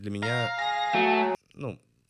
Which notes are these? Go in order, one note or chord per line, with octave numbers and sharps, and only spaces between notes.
F5 A#5
G#4 A#6
F#3 A3